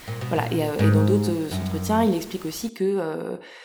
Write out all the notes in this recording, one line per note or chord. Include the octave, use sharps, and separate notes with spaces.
A#2
B2
A#2
G#2
F#2